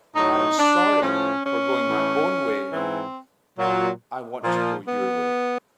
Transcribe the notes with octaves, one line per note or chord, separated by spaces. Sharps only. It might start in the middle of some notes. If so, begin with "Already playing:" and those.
A2 F#3 D#4
D4
A2 F3 C#4
C#4
A2 E3
G#2 E3 C4
A#2 F#3
A#2 F3
B3